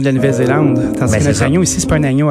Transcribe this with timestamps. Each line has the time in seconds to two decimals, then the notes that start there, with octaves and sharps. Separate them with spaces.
0.17 A#1 A2 C5 D#5
0.28 A#4 C#5
0.40 F4 A4
0.47 F#4
0.50 C#4 F4
0.61 C4 D#4
0.83 A3 C4
1.06 F1 F2 C3 D#3 A#3 C#4
1.85 C4
1.93 A#3